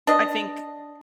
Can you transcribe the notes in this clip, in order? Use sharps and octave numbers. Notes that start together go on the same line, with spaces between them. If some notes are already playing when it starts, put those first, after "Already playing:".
D4 D#5